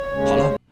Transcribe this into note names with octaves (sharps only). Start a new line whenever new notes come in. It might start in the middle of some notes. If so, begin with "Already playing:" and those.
Already playing: C#5
D#2 C#3 G#3 C#4
C5